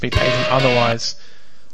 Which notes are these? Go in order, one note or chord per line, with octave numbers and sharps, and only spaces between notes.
C5 C#5 D#5 E5
G#3 B3 F#5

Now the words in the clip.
be patient, otherwise